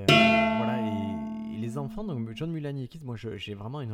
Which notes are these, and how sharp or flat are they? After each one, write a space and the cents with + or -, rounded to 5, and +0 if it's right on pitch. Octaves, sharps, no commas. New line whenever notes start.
A3 +0 F5 -40